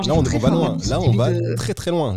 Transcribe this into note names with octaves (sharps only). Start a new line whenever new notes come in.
F#1 E2 B2
E3 A#3 C4
A1
A#2